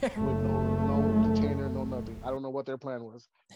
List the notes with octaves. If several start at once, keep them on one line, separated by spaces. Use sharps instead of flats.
F#1 A3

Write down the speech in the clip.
with no no container, no nothing. I don't know what their plan was,